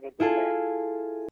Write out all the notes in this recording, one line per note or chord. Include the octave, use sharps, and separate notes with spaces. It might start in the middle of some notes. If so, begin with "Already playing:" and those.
E4 F4 G#4 A4